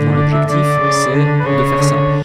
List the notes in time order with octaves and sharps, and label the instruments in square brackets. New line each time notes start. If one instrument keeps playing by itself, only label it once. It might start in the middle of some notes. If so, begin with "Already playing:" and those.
Already playing: [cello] D3
[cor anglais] D5
E5
[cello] D3 [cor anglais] D5
[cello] C#3
D3
[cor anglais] B4
[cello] C#3 [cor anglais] C#5
[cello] D3